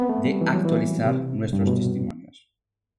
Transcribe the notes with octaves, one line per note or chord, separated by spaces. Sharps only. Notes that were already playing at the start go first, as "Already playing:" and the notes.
Already playing: B3 C4
A3
G3
E3
F#3
E3
C3
G2
A2
B2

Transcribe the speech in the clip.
de actualizar nuestros testimonios.